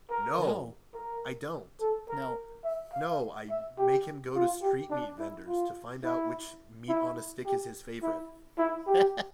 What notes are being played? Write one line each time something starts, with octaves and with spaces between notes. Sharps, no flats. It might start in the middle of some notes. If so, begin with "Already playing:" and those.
A#4
A#4
A4
A#4
E5
F5
E5
G4
F4
G4
D4
E4
F4
E4
E4
G4
E4
E4
G4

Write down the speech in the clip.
No, No. I don't. No. No, I make him go to street meat vendors to find out which meat on a stick is his favorite.